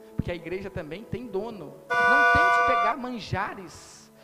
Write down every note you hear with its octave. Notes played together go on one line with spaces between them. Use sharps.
B4 F5 D6